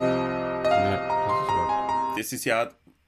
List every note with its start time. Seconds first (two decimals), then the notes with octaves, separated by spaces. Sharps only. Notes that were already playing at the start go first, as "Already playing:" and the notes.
Already playing: C2 C3 F3 D#5
0.65 D#5
0.71 F5
0.90 F5
1.10 A#5
1.29 C6
1.49 A#5
1.69 G#5
1.89 A#5